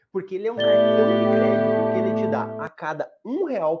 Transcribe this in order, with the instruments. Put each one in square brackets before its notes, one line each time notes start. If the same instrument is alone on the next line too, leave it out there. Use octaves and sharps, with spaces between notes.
[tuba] A2 [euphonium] A3 [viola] B3 G4 [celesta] D5 A6 G7